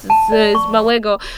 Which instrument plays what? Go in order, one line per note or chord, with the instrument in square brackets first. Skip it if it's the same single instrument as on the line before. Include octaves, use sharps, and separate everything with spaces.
[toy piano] A5
D5
C#6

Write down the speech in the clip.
z, z małego